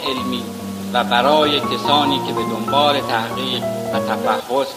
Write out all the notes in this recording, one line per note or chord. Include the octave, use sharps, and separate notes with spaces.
C6
G2 C#6
A#3
G2
G3
G2
A#3
A#2 E6
G#3 C#6
A#2 A#5
F3 A#5
A#2
C6
G#3
A#2 E6
A#3
C#6
A#2
G3 C#6
A#2
E5
A#3
E5
G#2 C#5
A#3
C5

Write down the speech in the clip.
علمی و برای کسانی که به دنبال تحقیق و تفحص